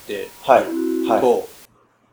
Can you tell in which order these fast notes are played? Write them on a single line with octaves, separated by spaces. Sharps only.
E4 C4 F#4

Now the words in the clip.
てはいはい。と、